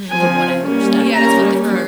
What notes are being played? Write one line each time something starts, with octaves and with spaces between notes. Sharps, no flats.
F3 C4 G#5
G3 A#3 C#4
G3 A#3 C#4 A#5